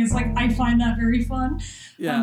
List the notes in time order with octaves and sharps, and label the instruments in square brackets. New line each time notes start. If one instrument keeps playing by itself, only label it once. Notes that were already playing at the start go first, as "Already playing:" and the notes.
[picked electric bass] F1 A#2 D#3 A3